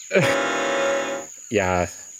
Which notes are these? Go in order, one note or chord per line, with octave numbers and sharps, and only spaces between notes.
D#2 A#2 E3 C#4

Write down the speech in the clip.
Ja,